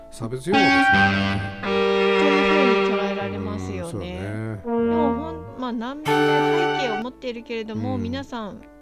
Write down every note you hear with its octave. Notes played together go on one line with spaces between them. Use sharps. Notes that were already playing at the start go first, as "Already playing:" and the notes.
C#4 G5
G2
G3 A#4
A#3
D3 D4 G4 A4 F#5 A5